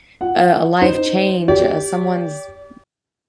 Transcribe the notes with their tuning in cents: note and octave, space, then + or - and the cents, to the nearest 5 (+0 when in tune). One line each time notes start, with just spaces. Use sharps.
F4 +10 F#5 +0
D#4 -10 C5 -5
G4 +0 D5 -40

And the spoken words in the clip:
a, a life change uh, someone's